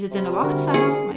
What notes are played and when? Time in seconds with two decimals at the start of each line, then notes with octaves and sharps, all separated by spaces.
0.12 C3 G3
0.43 D3 F#4 A#4
0.74 G#4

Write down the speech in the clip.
zit in een wachtzaal met